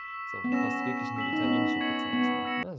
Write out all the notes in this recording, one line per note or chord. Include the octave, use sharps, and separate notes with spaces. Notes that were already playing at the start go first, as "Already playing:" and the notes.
Already playing: C#6 E6 B6 E7
B3
C#4 C#6 E6 A#6 E7
C#4 E6 B6 F#7
D#4
B3
C#4
C#6 G#6 C#7 F#7
B3
E6 A#6 C#7 E7